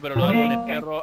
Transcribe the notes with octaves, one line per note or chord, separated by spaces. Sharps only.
A#2
F3
G3
A#3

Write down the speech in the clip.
pero los eh, álbumes perros,